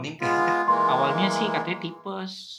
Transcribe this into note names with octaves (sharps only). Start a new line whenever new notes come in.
G#3 B3 F4
E3 G#3 A#3 C6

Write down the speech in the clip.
Bening awalnya sih katanya tipes